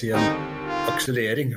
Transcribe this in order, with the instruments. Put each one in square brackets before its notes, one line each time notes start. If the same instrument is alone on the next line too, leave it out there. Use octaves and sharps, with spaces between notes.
[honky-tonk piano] D#2 D3 G3 C4 G4 [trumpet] D#4
[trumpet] F4